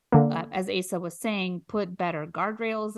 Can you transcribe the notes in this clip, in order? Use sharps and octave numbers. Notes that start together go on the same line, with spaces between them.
D3 A#3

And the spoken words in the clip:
uh, as Asa was saying, put better guardrails